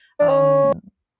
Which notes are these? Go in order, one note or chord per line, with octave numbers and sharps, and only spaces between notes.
D4
C#4